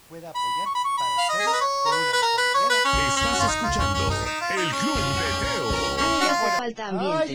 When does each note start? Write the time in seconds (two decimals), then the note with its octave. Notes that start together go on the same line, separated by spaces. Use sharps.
0.35 B5
0.66 C#6
0.75 B5
0.84 C#6
0.98 B5
1.18 F5
1.29 D#5
1.39 G#4
1.47 A#4
1.53 B4
1.61 C#5
1.85 A#4
1.92 B4
2.13 B4
2.22 A#4
2.38 B4
2.54 C#5
2.70 B4
2.85 C#4
3.16 C#4
3.33 F#4
3.40 F4
3.48 D#4
3.63 F4
3.79 C#4
3.94 C#4
4.10 D#4
4.25 D#4
4.41 F4
4.57 D#4
4.72 C#4
5.97 C#4
6.21 F#4
6.28 F4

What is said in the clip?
pueda apoyar para hacerlo de una mejor manera. Estás escuchando El Club de Teo. Aquí hace bueno. falta Ay, ambiente.